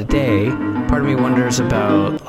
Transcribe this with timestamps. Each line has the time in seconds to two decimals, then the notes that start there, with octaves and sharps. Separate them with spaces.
0.09 G#2
0.27 G#2
0.46 G2
0.61 G#2
0.75 B2
0.89 B2
1.03 G#2
1.18 B2
1.27 C3
1.32 B2
1.47 B2
1.60 F3
1.74 G3
1.89 D#3